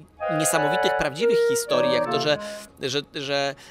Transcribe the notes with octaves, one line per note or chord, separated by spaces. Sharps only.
B4 C5 D#5 F5 G5 G#5
A4 C#5 D5 F#5 G#5 B5
A#4
E3 B3 D#4 C#5 D5
C3 E3 A#3 F4 A4
G#3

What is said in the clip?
niesamowitych, prawdziwych historii, jak to, że, że, że